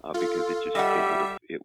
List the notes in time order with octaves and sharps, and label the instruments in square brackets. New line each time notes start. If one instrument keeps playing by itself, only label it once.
[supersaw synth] F4 [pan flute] A4
[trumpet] G3 [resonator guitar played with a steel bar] D#5 F#5 [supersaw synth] E5